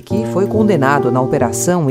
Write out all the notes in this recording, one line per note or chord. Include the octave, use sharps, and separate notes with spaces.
A#2
A#2
G4
A#2